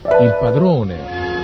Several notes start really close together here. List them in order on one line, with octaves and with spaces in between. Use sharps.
D5 E5 B4 A5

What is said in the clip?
il padrone